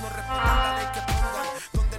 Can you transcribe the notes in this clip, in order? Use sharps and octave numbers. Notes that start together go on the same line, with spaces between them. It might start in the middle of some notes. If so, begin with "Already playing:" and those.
Already playing: G5
C4
A#3
C4
G5
A#3 C5
C#4